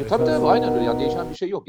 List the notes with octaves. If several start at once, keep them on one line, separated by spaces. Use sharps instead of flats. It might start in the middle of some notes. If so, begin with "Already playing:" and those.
B2 B3 D#4 F#4 A#4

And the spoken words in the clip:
E, tabii tabii aynen öyle. Yani değişen bir şey yok.